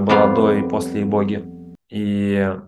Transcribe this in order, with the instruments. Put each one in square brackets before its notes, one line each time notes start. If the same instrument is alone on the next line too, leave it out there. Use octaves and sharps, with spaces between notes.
[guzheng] F2 G3 B3 F4 F5